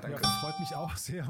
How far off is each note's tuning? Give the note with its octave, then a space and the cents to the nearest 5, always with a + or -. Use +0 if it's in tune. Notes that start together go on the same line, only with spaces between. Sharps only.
G5 -10 D6 +0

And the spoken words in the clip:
Danke. Ja, freut mich auch sehr.